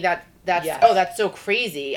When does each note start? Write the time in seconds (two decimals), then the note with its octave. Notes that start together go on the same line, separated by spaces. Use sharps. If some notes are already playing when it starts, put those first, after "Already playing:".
0.82 F5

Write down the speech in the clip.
That that's Yes. oh that's so crazy.